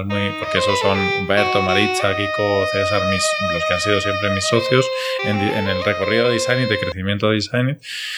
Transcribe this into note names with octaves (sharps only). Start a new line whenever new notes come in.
D#4
D#5
C5
B4
A4
G4
F#4
F#4
D#5
C5
G4
C4
A4
C5
D#5
C5
C5